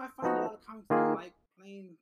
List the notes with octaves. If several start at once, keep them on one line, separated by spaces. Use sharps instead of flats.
F3 B3 D#4 F#4
D#3 A#3 F4 G#4